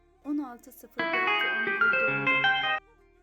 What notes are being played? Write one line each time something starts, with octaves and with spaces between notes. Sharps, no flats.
E4
F#4
G#4
G6
G4
F6
C5
C#3
C5
G5
D#5